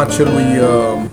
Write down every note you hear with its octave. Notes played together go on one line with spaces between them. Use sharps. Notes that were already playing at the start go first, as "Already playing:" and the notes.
Already playing: A2
D4 D5
A#3 D4 A#4
A2 F4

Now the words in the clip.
acelui, uh,